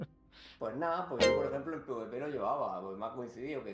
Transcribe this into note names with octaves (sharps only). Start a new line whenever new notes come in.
E2 G#3 A#4 C5 C6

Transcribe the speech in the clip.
Pues nada, pues yo por ejemplo en PvP lo llevaba, pues me ha coincidido que